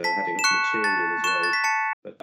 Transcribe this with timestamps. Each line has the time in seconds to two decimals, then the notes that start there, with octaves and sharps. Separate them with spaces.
0.04 A5 B6
0.39 E7
0.44 C#6 F#6 C#7
0.84 A5 A6
1.24 C#6 F#6 E7
1.43 A6
1.53 B6
1.64 A5 C#7